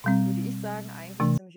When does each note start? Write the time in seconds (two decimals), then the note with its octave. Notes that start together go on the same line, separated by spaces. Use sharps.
0.04 B2 G3 C4
1.20 C3 E3 A3 D4